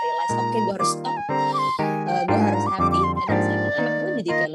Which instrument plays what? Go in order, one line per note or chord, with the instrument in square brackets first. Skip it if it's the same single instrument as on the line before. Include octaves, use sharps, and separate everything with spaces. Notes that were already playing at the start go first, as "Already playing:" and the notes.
Already playing: [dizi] A#5
[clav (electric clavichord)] A#2 G#3 D#4 A#4
[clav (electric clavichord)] D#3 G3 A#3 F4 [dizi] D6
[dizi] A#5
G#5
[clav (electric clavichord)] D3 G3 C4 G4 A#4 [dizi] A#5
[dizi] D6
C6
[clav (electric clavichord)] D#3 G#3 D#4 G4 [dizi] G#5 A#5
[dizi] G#5
G5
[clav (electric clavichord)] G#2 G3 D4 F4 A#4 [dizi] G5
[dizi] G#5
A#5
D6
[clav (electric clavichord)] F2 D3 G3 [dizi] D6
[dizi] D6
C6
C6
[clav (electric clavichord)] G#2 F3 A#3 D4 G4 [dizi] D5 D#5
[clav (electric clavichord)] D#3 A#3 D#4
[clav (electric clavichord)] D#3 A#3 F4 A#4 [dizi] D#5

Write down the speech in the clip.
realize oke okay, gue harus stop iya. uh, gue harus happy and then sekarang anak gue jadi kayak